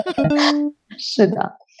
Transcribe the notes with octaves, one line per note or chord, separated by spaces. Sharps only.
C#4
D#3
D4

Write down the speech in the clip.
是的，